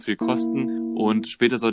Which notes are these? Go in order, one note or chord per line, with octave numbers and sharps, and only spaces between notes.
A#3 E4